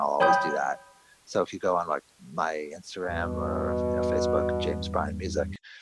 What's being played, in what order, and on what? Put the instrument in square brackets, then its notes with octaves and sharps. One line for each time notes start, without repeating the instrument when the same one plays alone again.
[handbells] C#5 G5 B5 D#6 G6
[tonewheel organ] E2 G2 [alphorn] B2